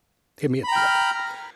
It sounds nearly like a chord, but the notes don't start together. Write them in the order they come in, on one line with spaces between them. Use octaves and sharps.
B5 A#5 G5 F6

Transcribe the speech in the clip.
He miettivät,